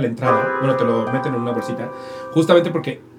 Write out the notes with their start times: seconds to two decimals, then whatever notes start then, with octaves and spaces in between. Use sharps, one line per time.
0.25 C4 G4 G#4 B4
1.07 G5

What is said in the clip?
la entrada, bueno, te lo meten en una bolsita, justamente porque